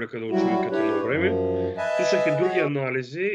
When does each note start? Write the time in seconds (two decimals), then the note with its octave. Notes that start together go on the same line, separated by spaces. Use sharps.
0.31 F#3 G3 E4 F#4
0.71 D4 E4 G4 B4 C#5
1.11 F#2 F3
1.77 B4 D#5 E5 G#5 A5
2.40 F#4 G#4 C#5 D#5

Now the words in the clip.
лека да очумикат едно време. Слушах и други анализи,